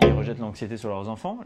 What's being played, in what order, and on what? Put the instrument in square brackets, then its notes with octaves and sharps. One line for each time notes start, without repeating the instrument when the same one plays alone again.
[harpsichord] C#2